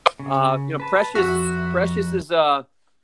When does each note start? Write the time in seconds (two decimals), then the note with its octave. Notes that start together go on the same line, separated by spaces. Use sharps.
0.20 C#3
0.80 B4 A5
1.15 F2 F#4 E5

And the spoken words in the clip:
Uh, you know, Precious Precious is uh